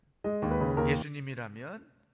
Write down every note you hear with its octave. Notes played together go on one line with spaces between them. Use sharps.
G#3 D#5
D#2
B4
C#3
D#2 A#4